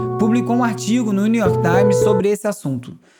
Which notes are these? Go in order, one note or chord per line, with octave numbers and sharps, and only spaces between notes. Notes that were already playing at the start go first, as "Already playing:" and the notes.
Already playing: B2 A3 F#4
B2 A3 A4
B4
A4